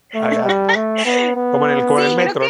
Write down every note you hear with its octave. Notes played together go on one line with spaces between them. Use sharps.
A3
G3
A3
B3
B3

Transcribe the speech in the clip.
Agárrate. Como en el, como sí, en el metro, que...